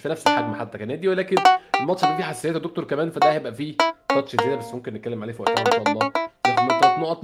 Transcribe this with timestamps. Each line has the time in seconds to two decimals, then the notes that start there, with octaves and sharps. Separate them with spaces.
0.26 D4
1.37 G4
1.45 F#4
1.74 G4
2.03 F#4
3.22 F#4
3.80 E4
4.10 C#4
4.39 A#3
5.47 A#3
5.57 G3
5.66 B3
5.71 A#3
5.86 D4
6.01 C#4
6.15 E4
6.45 G4
6.57 F#4
6.70 E4
6.83 F#4